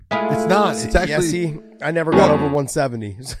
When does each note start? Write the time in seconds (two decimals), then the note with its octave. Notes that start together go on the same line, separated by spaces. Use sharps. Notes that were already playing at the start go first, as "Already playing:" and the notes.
0.11 G#3 A3 E4 F4 G#4 E5
2.12 F2 G3 A#3 C#4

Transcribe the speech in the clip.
it's not. It's actually yeah, see, I never got over 170.